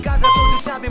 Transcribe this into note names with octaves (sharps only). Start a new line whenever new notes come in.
C6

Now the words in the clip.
casa todos sabem